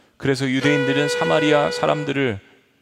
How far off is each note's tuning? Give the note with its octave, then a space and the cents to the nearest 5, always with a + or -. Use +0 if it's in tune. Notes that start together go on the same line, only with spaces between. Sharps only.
G#4 +25 B4 -20